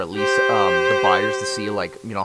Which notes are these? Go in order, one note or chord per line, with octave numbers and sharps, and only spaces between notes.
G4 C5